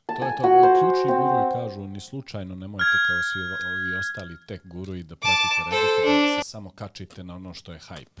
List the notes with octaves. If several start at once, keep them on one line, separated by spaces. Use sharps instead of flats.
A5
G#5
F#4
C5
C4
F6 G#6
A5 D6
A4 C5
D4